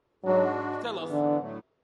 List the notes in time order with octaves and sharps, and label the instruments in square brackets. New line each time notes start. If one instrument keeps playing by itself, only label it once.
[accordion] G#2 G#3 D4 F#4 [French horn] F#3
[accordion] G#2 E3 B3
[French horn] D3
[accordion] A2 F#3 A3